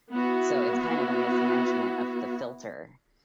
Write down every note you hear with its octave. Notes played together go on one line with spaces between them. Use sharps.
B3 E4 F#4